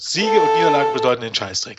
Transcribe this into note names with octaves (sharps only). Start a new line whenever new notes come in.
A4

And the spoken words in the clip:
Siege und Niederlagen bedeuten den Scheißdreck.